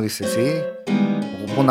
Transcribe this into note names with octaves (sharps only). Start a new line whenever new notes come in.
F#3 A3 F#4 C5 C#5 E5
D#3 E3 G3 G#3 A#3 B3
C#4
C#3 E3 C4 D#4 E4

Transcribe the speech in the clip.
Dice, sí, ocupo un